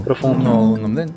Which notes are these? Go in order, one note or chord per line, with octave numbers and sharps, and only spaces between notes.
D3
C4
E3
C#3
A3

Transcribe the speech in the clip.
Profundo. No, o nome dele?